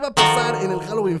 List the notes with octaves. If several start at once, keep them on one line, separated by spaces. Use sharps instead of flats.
D#3 F3 F#4 A4 A#4